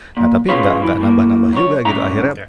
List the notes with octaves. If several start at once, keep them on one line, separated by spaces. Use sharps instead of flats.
A#2
A2 G#3 C#4 F4 B4 C#5
E3
A2 A#3
F#2 C#5
C2 C#4 D4 E5 A#5